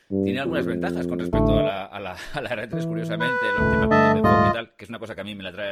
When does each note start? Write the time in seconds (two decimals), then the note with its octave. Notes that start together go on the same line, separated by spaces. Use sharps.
0.11 G2
0.45 F2
1.33 A1 D3 A3
2.73 E3
3.20 B4
3.58 D#1 G#1 C#2 A3
3.91 G2 D3 D#5 E5 A5
4.24 D#1 G#2 G3 F4 D#5